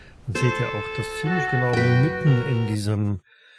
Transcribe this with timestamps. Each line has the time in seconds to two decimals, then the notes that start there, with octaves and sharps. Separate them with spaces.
0.35 A4 C5
1.24 F#4
1.73 F#2 B4 G5
2.27 A#2 A#4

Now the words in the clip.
dann seht ihr auch, dass ziemlich genau mitten in diesem